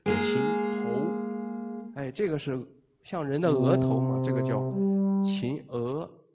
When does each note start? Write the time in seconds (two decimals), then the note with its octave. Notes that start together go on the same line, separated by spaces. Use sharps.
0.06 G#3 A#3 G#4
3.45 C3
4.71 G3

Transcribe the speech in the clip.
琴头，哎，这个是像人的额头嘛？这个叫琴额。